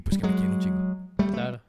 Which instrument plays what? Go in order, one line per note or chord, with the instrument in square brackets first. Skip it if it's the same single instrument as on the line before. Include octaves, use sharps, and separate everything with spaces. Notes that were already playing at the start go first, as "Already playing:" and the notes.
[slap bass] G3
F#3 G#3
G3 A3
A3